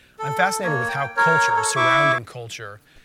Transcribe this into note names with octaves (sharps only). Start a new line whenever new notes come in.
A4
A#3 C#5
G5
A#4 C#5
A4 C#5
E4 E5 C#6 D6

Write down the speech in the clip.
I'm fascinated with how culture, surrounding culture,